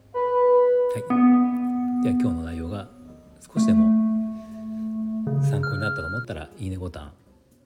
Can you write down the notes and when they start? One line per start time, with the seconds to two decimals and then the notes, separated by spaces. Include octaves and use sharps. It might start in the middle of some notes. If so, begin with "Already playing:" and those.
0.14 B4
1.10 B3
3.57 A3
5.27 C#3
5.63 F6